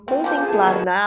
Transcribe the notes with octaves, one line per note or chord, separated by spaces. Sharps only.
B3 C4 F4
E3 F3 A5 D6 G6
G#4 A4 A5
B3 E4
D#3 B3 D#5 C#6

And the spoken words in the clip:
contemplar na